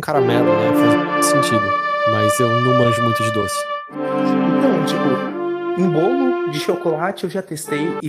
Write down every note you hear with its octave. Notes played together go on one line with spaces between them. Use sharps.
D3 F3 D4 G4
C5
D5
D5
D3 G3 C4
D5
F4
D3 G3 A4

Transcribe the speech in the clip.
caramelo, né? Faz sentido. Mas eu não manjo muito de doce. Então, tipo, um bolo de chocolate eu já testei e